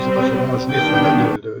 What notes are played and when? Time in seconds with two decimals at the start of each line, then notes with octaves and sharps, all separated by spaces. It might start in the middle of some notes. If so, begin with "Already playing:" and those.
Already playing: G3 C4
0.72 D#3 G3 B3 D4 G5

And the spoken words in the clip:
c'est pas seulement jouir soi-même de,